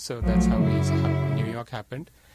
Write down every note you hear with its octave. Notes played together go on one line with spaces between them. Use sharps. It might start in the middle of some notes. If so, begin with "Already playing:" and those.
A#1 F3 F#3 A3
F#2 C#3 E4